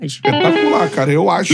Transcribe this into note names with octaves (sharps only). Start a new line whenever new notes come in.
G#4
D4
F#4
E4
G#4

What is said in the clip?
espetacular, cara. Eu acho.